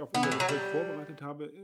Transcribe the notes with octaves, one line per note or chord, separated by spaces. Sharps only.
B3
E3
A2
F#3
G3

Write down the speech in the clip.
auf unser Gespräch vorbereitet habe.